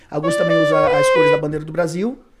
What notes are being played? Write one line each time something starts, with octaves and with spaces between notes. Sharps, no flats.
C#5
D5
D5
C#5
B4
C5
B4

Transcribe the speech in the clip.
Alguns também usam as cores da bandeira do Brasil,